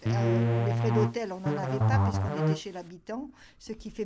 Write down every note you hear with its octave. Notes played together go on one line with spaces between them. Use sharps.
A2
A#2
D3
C3
A2
A2
G2
G2
D3
D#3